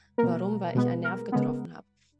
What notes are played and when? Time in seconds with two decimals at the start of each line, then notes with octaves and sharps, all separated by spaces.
0.18 A#3 A#4
0.23 B2
0.75 B2 G#3 B3
1.04 A#4
1.32 C#3 G#3 B3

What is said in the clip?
Warum? Weil ich einen Nerv getroffen habe.